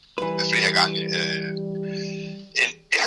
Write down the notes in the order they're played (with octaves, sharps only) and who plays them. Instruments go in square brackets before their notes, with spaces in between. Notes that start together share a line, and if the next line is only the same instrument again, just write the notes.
[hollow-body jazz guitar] E3 B4 [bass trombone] G3